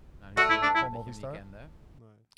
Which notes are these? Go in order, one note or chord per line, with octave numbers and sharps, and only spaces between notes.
A3 F#4
E4
D4
E4